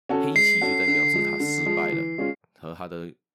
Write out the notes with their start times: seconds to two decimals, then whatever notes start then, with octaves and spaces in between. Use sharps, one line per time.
0.09 C#4 F#4 A4
0.35 G#3 C7
0.61 C#4 F#4 A4
0.88 D3
1.14 F3 G#3
1.40 D3
1.66 F3 G#3
1.92 E3
2.18 G#3 C#4 F4